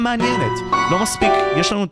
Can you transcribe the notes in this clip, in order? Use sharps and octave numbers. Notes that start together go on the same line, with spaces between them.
A#2 F#3 B5
F#5 B5 C#6
F#4 G4 D5 E5 G5